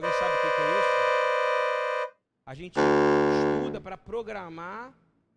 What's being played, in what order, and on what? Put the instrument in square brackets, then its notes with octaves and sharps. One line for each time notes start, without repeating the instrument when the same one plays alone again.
[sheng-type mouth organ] B4 C5 D5 D#5
[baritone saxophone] D2